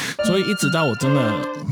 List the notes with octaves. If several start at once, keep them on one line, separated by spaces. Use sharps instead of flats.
D5 F6
D4 C5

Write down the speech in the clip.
所以一直到我真的